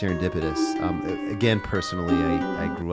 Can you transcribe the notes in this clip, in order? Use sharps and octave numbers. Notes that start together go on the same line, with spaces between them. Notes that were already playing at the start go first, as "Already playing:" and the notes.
Already playing: D#4
F#4 C#5
F#4
E4 G4
E4
D#4
D4 G4
C#5
B4
D#5
C#4 G4
C4
F#3 B4
G#3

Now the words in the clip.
serendipitous. Um, again, personally, I, I grew